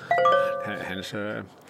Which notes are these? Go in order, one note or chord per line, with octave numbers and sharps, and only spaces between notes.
F5
C5
D6
C#5